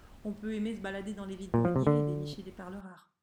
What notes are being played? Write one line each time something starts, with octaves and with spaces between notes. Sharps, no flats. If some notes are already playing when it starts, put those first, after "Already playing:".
A#2
F3
C3
D3